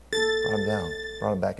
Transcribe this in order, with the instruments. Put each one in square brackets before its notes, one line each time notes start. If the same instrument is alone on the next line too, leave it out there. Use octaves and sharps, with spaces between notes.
[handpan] A#3 A4 [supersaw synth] A6